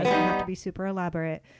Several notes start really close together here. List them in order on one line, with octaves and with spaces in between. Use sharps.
B3 G#3 G3 D#4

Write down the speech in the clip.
doesn't have to be super elaborate